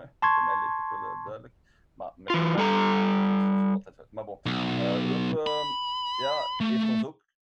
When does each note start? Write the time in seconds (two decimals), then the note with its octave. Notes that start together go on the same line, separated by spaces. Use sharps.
0.22 A5 C6 C#6 G#6
2.30 E3 F4
2.57 G3 A4 A5 A#5
4.46 B1
5.47 B5
6.61 A3